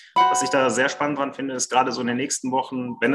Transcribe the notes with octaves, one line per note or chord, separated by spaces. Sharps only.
F#4 C5 F#5 B5